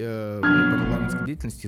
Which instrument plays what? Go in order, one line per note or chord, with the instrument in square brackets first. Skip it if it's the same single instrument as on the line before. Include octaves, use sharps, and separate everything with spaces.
[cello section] F2 B2 F#3 [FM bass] D4 [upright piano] F6 G#6
[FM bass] G1